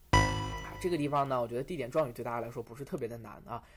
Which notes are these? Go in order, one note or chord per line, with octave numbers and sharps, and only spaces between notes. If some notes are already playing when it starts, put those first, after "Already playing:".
G#1 B5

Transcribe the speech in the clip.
啊，这个地方呢，我觉得地点状语对大家来说不是特别的难啊。